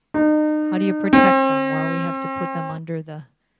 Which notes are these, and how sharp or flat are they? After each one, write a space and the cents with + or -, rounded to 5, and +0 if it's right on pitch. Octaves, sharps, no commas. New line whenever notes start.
D#4 -35
C4 +40